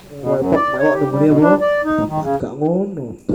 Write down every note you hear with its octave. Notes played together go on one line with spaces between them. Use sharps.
B2
F#2
D5
C#5
G4
G3
B2
D4
D5
D#4
D#3
C#3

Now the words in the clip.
repot melok nunggu apa? Tempat gak ngono.